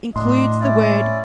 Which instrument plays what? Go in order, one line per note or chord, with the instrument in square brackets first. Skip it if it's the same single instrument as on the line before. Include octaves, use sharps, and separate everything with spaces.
[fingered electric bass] A2 [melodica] D4 [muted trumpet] D#5 [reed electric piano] C6
[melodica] C#4 E4 D5 [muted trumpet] E5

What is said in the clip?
includes the word